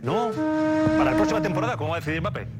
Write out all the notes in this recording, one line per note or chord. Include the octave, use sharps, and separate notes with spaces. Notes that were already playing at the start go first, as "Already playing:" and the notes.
A4
D#4